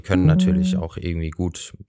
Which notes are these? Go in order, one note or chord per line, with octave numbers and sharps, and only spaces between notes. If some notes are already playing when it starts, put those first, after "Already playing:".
C#4
D#3
F#3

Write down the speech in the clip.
können natürlich auch irgendwie gut